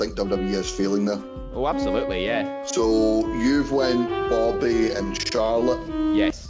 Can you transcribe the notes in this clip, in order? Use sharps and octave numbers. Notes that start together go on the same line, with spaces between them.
F#4
D4
C4
C#4
C#4
D4
E4
F4
G4
F#4
E4
E4
E4
D#4